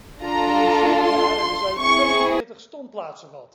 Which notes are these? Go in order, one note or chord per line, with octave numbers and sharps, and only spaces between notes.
D4 F4 A4 A#5
C6
C4 E4 G#4 C#6